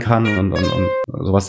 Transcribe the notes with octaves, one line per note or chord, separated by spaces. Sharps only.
A#4
C#5
C5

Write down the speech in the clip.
kann und, und, und sowas